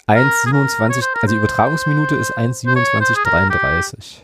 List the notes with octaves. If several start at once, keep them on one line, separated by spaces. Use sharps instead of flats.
A#4
G#4
A#4
C#5
C5
A#4
C5
C5
C#5
C5
G#4
A#4
G4